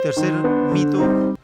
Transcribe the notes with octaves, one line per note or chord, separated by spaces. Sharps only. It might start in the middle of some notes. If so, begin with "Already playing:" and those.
Already playing: C5
D#3
B3 D4
D3
G3 C4 D#4